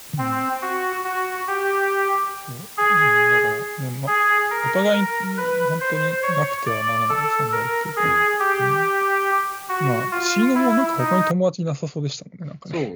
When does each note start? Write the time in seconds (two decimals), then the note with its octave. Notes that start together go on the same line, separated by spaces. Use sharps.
0.18 C4
0.62 F#4
1.05 F#4
1.48 G4
2.78 G#4
4.07 G#4
4.51 A#4
4.93 A#4
5.37 B4
5.81 C5
6.23 C#5
6.66 D5
7.09 A4
7.52 A#4
7.97 G#4
8.40 G4
9.69 F#4
10.12 F4
10.55 E4
10.99 D#4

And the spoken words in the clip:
うん。そう。うん、だからね、ま、お互いに本当になくてはならない存在っていうかね。うん。まあ、シーノもなんか他に友達いなさそうでしたもんね、なんかそうね。